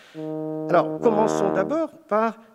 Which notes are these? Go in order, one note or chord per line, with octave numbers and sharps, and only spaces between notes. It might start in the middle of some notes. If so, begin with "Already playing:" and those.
D#3
D#2